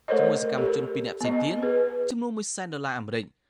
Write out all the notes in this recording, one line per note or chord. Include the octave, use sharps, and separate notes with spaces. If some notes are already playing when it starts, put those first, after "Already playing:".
A3 A4 A#4 C5 C#5 D#5
G4 A4 A#4
B3 D#5
G#4 B4